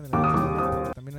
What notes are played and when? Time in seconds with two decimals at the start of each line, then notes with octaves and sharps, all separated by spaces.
0.13 D#2 D6
0.24 D#6
0.34 G3 D6
0.58 C4 D#6